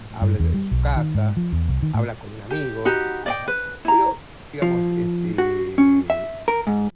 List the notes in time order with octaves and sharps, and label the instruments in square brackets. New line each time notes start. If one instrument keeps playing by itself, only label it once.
[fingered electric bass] G2
E2
G3
B1
D#3
G#2
F3
E2
C2
D#3
A2
[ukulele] G4
D#4 F#4 G4 B4
D5 D#5 G5
B4
E4 A#5
[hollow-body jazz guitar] F3
F#4
C#4
E5
A#4
G#2